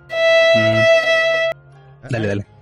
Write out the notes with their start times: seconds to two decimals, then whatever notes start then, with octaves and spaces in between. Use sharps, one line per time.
0.14 E5
0.75 E5
1.06 E5